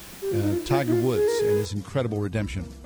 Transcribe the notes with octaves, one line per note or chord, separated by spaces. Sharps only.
G4
F4
D#4
F4
F4
D#4
F4
G#4
A#4
G#4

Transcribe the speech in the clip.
uh, Tiger Woods and his incredible redemption.